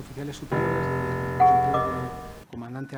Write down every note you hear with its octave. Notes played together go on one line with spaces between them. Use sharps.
F1
G#4 F#5
A#4 D#5 D6